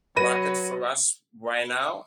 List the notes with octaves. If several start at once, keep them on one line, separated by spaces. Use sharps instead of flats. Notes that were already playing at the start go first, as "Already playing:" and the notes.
F#3 B4 A#6 D#7